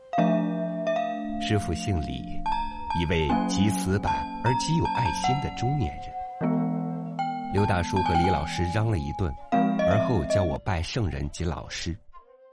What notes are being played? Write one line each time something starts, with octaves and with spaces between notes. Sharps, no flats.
F5
F3 A3 D4 E5
E5
F5
A5
A#5
A5
F#3 A#3 C#4 G#5
A5
A#5
A5
A#5
A5
F#5
E3 G#3 B3
G5
A5
A5
G#5
G5
G#5
F3 G#3 C4 F5
D#5
E5
D#5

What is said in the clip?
师傅姓李，一位极死板而极有爱心的中年人。刘大叔和李老师嚷了一顿，而后教我拜圣人及老师。